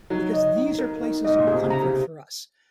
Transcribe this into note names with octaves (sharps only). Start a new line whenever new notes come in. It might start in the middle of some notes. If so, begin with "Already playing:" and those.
F#3 D#4
D#5
D#4
A#4
D#4
G#2 D#5
A#2
C3 G#4
C#3
A#5
C3